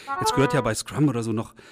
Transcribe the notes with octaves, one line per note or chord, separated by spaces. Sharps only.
C#4
F#4
A4
B3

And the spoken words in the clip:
Jetzt gehört ja bei Scrum oder so noch